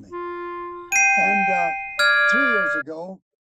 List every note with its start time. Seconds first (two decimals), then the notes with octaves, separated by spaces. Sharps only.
0.11 F4
0.92 G5 C7 D#7
1.99 D5 F6 G#6